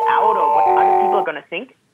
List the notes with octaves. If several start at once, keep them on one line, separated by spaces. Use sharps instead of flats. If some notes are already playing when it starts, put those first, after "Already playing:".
Already playing: A#4 A5
A#5
A#4
C6
D5 A5
G5
F#4 F#5
G5
F#4 F#5